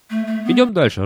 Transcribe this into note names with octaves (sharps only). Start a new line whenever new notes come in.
A3
A3
B3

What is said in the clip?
идем дальше.